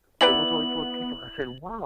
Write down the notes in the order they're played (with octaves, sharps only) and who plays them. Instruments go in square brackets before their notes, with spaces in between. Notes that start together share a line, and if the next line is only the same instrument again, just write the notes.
[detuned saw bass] B3 [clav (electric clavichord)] E4 D5 F#5 [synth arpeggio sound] B4 G5 A#5 [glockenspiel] F#7